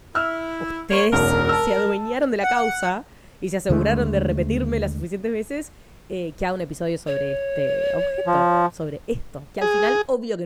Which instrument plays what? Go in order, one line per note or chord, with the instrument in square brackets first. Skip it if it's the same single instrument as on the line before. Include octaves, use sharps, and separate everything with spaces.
[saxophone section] E4 [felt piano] E6 F6
[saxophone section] A#3 C5 C#5
[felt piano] E1 B1 F#2 [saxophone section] A#4
[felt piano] A5 E6
[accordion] F#5
[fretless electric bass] D#2 D3 G#3 A3
[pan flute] C#5
[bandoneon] F3
[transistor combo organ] G#4